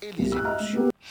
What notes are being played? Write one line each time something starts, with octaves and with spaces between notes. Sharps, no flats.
C2
E6 F#6
D#5 E5 A#5 F6
G#3
A#3 B3 G4 A#4